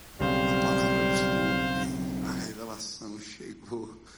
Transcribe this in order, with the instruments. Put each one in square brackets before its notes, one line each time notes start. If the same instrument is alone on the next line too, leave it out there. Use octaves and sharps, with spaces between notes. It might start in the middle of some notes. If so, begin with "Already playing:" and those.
[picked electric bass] B1 C#3 [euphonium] G3 [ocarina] C4 [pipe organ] C5 F5